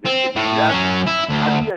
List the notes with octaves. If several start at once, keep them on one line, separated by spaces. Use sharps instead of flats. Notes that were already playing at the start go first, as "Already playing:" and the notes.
C4
A2
F#3 C#4
E4
D2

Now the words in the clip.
de seguridad, había